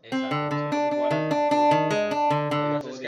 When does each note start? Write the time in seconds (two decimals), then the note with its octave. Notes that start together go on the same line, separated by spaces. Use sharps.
0.12 C4
0.31 D3
0.51 D3
0.72 D4
0.91 D4
1.11 D#3
1.31 D4
1.51 D4
1.71 D#3
1.91 G#3
2.11 D4
2.30 D3
2.51 D3